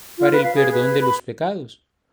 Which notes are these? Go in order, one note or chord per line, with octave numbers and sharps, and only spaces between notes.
F4
B4
F5
G#4
B4
B5